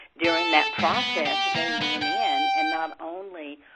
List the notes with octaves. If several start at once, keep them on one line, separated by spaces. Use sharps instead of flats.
A4
G#2
B3
G4
A#3
B3
G5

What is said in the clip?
during that process, they went in, and not only